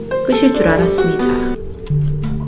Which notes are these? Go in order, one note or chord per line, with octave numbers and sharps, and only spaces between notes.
C5
A4
D4
G3
F#4
B3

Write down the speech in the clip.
끝일 줄 알았습니다.